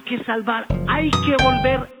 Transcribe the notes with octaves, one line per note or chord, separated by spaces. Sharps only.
F#1 F3
F#2 B2 E3 D#6
F#1 F2 D#3 G5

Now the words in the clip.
que salvar, hay que volver,